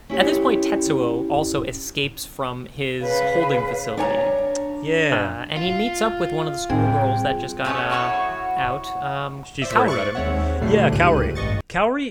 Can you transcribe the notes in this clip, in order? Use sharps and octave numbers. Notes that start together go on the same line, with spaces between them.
C#4 E4 G4 C#5
C#3 B4 F5
D4 C#5 G#5 A#5
F4
A2 G3 C4 G#4 G5
A3 C#4 C#6 D#6
E4 F#4 C#5 C#6
C5 D5 E5
C#6 F#6 A6 D7
D#2 G#3 C4 C#5 E5 F#5
A#1 D3 G3 A3 C7
C#2 G#2 G4 F#6 D#7
A1 G2 D#5 C#6 A6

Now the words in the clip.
at this point, Tetsuo also escapes from his holding facility. yeah, Uh, and he meets up with one of the schoolgirls that just got uh, out. Um, she's Kaori. worried about him. Yeah, Kaori. Kaori